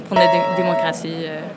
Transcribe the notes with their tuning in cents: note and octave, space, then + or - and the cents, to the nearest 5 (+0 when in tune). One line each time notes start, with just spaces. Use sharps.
C#5 +0 E5 +0 A#5 +0